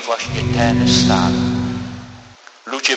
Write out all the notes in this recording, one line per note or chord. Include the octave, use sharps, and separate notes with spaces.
F#1 G2 A#2 F#3 G3 B3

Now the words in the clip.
właśnie ten stan. Ludzie